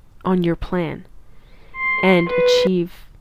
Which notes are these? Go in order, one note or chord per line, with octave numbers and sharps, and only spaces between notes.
C6
B4